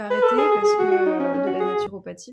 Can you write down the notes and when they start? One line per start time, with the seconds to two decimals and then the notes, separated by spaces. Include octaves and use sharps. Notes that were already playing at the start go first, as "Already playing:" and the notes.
0.10 B4
0.23 A4
0.38 G#4
0.51 G#4
0.64 G#4
0.79 F#4
0.91 F#4
1.06 D#4
1.19 C#4
1.33 C#4
1.46 F#4
1.60 G#4